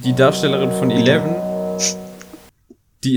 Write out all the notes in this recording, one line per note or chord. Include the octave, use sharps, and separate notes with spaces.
F#2 B2 D#3 F#3